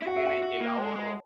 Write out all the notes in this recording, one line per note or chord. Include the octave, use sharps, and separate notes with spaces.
E4
F#4 F#5
E5
F#4 F#5
F#4
A#3
G#3
G#3